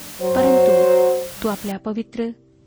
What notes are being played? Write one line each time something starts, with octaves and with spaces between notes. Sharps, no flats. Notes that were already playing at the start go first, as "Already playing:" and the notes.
F#3 C5